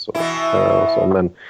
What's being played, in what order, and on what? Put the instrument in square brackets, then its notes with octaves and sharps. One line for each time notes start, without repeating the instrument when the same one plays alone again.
[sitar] B2 E3 E4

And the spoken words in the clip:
Så Eh, och så. Men,